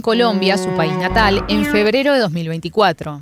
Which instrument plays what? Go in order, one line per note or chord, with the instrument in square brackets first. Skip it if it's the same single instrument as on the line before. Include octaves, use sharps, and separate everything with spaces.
[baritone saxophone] F#3
[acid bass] G#1
D4